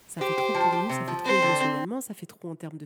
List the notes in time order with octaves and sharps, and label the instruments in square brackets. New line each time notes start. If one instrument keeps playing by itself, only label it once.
[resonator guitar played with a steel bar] G4 [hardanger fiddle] C5
[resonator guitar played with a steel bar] G4
F3
G4
C3
F3
[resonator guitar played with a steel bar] C4 [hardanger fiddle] C5
[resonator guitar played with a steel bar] D3
C4